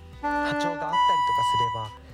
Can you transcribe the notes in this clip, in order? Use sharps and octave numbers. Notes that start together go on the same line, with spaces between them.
D4
B5